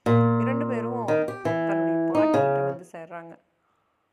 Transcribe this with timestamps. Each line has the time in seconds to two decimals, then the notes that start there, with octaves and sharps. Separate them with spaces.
0.06 A#2
1.08 D#3
1.28 G4
1.45 E3
2.15 D#4
2.34 C#3